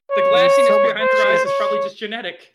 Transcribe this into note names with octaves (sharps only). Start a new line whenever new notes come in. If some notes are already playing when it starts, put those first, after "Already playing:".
C#5
C5
C#5